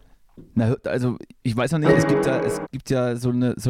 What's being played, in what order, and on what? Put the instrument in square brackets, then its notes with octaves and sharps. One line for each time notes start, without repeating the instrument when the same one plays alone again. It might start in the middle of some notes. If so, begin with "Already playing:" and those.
[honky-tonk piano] G1 D#3 E3 C#4 G#4 A#6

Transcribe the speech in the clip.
Na, also ich weiß noch nicht, es gibt ja, es gibt ja so, eine, so